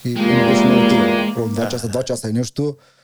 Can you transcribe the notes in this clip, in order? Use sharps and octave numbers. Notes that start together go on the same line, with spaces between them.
E2 E3 G3 G#3 A#3 F4 G5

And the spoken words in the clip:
И то ми беше много тегъл. Първо 2 часа, 2 часа и нещо.